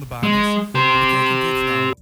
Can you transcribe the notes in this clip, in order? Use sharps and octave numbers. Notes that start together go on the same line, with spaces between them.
G#3
G4 C5